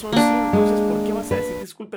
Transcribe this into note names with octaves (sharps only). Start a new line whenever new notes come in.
A#3 D4
G#3
B4